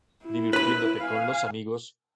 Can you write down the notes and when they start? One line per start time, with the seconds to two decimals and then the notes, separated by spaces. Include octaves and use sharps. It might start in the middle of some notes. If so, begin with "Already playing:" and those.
0.25 E4
0.53 B4 B5
1.02 F5 G#5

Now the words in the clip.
divirtiéndote con los amigos